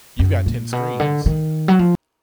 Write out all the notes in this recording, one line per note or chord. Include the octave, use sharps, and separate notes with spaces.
F#2
A#2
B2
D3
D#3
F#3
F3